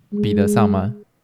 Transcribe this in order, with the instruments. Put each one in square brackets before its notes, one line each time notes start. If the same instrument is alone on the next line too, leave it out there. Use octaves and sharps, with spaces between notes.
[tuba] G#3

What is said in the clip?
比得上吗？